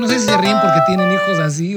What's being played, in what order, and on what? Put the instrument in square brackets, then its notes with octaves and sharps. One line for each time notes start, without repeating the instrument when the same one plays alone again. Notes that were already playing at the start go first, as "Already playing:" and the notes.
Already playing: [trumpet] B4
[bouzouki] E4
D4
[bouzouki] C4 [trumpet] E5
[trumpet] D5